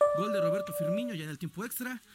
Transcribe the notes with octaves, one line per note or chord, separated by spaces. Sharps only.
D5